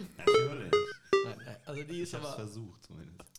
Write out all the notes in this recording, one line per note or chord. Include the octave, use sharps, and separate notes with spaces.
G#4
A4
G#4
G4